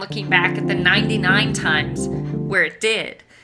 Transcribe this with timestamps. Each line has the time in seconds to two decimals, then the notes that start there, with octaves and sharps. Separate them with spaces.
0.10 D3
0.27 F3 C4 F4
0.44 D3
0.61 F3 C4 F4
0.77 D2
0.94 D3 F3 A3 C4
1.12 D2
1.28 D3 F3 A3 C4
1.45 C2
1.63 C3 G3 C4 F4
1.79 C2
1.96 C3 G3 C4 F4
2.13 D3
2.29 F3 A3